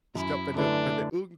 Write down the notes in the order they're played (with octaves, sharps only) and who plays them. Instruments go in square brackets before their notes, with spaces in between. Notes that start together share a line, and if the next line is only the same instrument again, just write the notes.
[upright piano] F#2 [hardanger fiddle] E4
[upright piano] D3 A3 E4 B4 [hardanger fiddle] D4